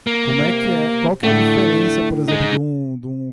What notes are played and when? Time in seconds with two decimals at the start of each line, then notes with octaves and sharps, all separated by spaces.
0.07 A#3
0.39 C3
1.23 A2 D3 A3
2.28 G#3 D#4